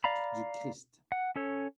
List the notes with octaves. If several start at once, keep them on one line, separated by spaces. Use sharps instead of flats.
D5 F5 A#5 B5
F#5
C#4 A4 C#5